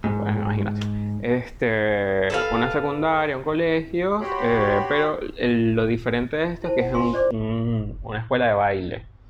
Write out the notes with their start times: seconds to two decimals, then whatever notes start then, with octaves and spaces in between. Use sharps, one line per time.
0.04 G#2
2.30 A4 B4 F5
4.20 F#4 G4 C#5 G5 B5 C6
6.62 E4 C5 A5
6.79 F#5
6.94 C#4 F4 G#5 C6
7.13 C5 D5 D6